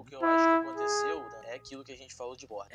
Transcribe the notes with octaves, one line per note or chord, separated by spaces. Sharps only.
E4
G#4